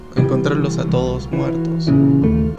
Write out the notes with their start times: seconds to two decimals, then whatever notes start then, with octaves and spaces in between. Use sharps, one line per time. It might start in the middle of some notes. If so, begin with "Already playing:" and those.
0.17 C3 E3 G3
0.89 C2
1.33 E3
1.87 A#2 C#3 E3
2.22 D#2 A3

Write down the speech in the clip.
encontrarlos a todos muertos.